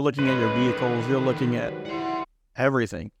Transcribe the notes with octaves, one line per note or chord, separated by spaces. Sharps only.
G#3 C#4 B4
D3 D#3
G#2 F#3 G3
E4 F#5 C6